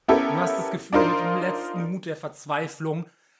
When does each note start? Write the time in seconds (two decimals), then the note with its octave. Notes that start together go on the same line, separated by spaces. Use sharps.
0.08 B3 C#4 E4 G4 A4 A#4
0.93 D4 D#4 F4 A#4 C5